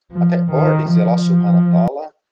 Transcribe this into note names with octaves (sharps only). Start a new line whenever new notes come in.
F3
D#3
F3